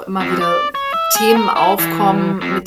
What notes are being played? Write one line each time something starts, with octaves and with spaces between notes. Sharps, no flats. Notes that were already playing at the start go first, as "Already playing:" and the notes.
F2
D5
C#5
E5
G#4
A#4
E4
E3
F2